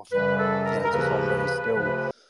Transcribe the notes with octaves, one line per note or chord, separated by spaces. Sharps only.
F#2 C#3 E3 G3 B4
A4
A#4
A#4
D#2 C#3 F3 B4
D2 C#3 F3